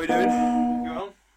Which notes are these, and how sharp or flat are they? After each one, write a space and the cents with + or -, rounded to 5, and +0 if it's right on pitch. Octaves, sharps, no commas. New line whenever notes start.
B3 -40 D#4 +0